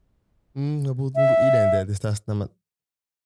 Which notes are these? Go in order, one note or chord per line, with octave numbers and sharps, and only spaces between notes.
E5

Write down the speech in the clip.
Mm, no puhut niin identiteetistä, tästä mä